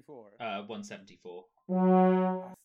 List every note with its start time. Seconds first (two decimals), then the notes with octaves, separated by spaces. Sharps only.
1.71 F#3